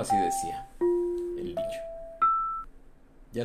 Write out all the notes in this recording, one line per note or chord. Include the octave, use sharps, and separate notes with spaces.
G5
F4
E5
E6